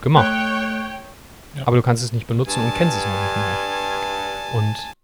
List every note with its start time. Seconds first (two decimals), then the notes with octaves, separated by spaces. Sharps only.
0.17 A3 C#5 G5 F#6
2.46 G2 G#5 A5